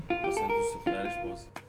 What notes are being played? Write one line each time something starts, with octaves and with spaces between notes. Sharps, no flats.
F4
G4
A4
A#4
F4
F4